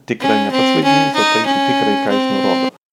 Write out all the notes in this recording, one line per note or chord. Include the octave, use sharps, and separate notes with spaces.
C#4
C4
C#4
D#4
C#4
C4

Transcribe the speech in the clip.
Tikra ne pats vaizdinys, o tai tikrai, ką jis nurodo.